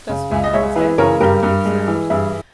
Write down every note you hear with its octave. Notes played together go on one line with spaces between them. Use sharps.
C#3
C#2 E5 G#5
D#5
G#3 C#5 E5
E3 G#4 B4
C#3 A#4 C#5
G2 G4 A#4
G2
G#3
E3
G2 E4 G#4